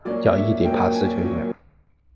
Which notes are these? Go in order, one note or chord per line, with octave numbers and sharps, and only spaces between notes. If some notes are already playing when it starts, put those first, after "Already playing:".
A#2 F#3 A#3 C#4 D5
E5
A#2 F#3 A#3 C#4 G5
G#5
A#2 F#3 A#3 C#4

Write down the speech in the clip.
叫伊底帕斯情节。